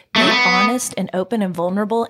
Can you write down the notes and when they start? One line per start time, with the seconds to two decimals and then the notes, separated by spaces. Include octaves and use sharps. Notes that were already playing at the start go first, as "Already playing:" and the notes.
0.16 A3
0.21 F#3
0.26 A3
0.31 B3